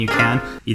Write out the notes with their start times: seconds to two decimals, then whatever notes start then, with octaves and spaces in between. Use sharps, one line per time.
0.08 A#4
0.11 G#4
0.13 D4
0.16 C4
0.19 F4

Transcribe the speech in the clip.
you can. You